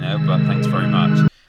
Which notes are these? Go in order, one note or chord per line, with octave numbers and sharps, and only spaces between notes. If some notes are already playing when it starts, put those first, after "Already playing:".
Already playing: C3 D#3 G#3 E6
E6
F#6